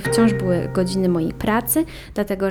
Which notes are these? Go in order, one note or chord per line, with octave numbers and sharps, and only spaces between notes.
C3 A#4 A#6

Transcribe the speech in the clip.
wciąż były godziny mojej pracy, dlatego